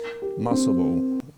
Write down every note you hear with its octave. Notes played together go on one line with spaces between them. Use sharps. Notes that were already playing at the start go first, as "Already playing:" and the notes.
Already playing: A#4
G4
C4